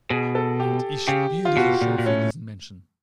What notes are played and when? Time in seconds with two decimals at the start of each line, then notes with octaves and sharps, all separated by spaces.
0.10 B2 G#4
0.35 A4
0.60 G4
1.07 C#3 G4
1.45 F4
1.57 B2 F#4
1.81 A#2
1.98 A#2
2.05 A2 C#4